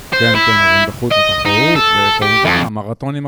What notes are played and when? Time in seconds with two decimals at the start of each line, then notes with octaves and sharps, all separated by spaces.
0.13 C5
0.35 E4
1.11 D#5
1.45 D#4
1.75 A4
2.22 G4
2.45 F2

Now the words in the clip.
כן, כן, אז הם דחו את התחרות, וכמובן, המרתונים